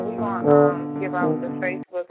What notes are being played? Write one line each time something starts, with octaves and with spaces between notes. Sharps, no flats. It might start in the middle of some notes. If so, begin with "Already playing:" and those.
Already playing: A#2 F#3 A#3
A#2
B2 D3
D3
D3
B2 D#3
D3